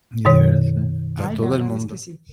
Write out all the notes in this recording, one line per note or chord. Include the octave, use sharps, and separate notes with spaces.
F#2 B2 D#3 C#5